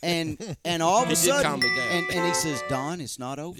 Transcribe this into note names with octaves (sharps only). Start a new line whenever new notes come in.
E3 F3 E4
F3 F#4
D6 B6
C4 A4 C5
D5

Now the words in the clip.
and and all of a He did sudden, calm me down. and and he says, Don, it's not over.